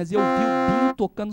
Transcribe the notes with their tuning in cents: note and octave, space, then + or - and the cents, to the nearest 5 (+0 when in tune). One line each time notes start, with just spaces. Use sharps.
C4 +5 F4 +0